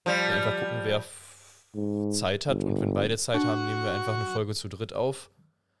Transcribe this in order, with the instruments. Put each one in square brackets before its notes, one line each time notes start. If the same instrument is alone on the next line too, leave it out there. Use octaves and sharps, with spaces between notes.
[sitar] F3 G3
[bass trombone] G#2
G1
[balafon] D4 [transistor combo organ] F#4 C#6